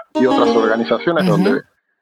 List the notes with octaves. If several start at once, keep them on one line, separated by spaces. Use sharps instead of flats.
D#4 G4
C#4
A#4
A#3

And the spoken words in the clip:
y otras organizaciones donde